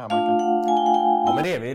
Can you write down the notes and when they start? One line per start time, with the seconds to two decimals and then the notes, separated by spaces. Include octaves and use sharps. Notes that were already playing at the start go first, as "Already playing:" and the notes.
0.10 A3 D4 F4 F5
0.39 F#5
0.68 G#5
0.77 G5
0.86 F#5
0.94 G5
1.26 B3 E4 G5